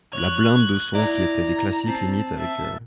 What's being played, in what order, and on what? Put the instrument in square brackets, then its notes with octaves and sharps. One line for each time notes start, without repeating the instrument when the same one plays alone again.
[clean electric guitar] C#5 [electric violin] F#6 G#6
[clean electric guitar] E4 D5 [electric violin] A#5
[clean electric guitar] C4 [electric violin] A5
[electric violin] E5 A5